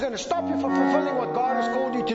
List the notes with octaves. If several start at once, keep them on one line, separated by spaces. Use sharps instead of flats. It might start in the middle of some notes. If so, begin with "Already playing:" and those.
F#2
F#3 C#4 F#4
D#3
A#3 F#4
D#3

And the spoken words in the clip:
going to stop you from fulfilling what God has called you to